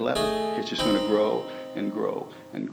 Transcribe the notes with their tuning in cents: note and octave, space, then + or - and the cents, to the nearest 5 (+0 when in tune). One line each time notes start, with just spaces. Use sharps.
A3 +0 G#4 +0 D#5 +0
C4 +0 D#4 +0 B5 +25